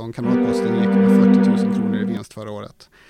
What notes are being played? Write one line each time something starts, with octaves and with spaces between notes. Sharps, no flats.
G3 A#3 B3